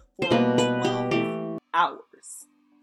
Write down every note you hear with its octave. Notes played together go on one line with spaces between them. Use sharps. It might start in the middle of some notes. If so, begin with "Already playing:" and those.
C5
B2 G3 A#3 B4
B4
G4
E3 A3 G4